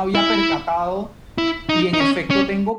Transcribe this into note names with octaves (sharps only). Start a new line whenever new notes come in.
E4
E4
D#4
D#4
C#4
C#4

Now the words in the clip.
había percatado y en efecto tengo